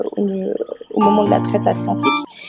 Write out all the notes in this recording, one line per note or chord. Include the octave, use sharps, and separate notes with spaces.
G2 F3 F#3 F#4 A5 D6
A#2
F3 D4
D#4 A#5 D6 E6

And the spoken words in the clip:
euh, au, moment de la traite atlantique,